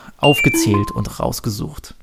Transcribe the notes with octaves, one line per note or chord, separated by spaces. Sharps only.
F7
D7
E4
C6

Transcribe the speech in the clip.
aufgezählt und rausgesucht.